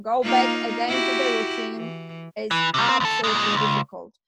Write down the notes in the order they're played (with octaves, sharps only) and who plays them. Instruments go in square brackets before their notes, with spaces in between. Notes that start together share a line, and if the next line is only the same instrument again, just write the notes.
[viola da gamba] A#3 D#4 F4
E4 F#4 G4
E3
[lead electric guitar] E3
C3 G3
C4
D#2 A4
A#2 G#3
C#2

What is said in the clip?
go back again to the routine is absolutely difficult.